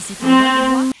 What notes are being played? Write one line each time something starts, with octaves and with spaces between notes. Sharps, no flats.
C4